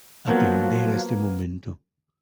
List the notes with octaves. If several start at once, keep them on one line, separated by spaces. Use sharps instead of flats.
F3 F#3 A#3 B3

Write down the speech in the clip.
atender a este momento,